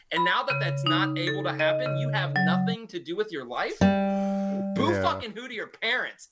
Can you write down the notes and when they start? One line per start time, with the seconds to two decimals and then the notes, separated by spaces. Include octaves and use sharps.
0.16 B5
0.50 C#3
0.87 D#4
1.27 A4
1.59 D#5
1.86 C#3
2.36 F#3
3.81 G3